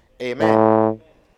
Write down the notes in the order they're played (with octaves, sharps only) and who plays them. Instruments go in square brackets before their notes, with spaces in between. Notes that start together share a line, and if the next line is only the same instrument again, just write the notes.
[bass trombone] A2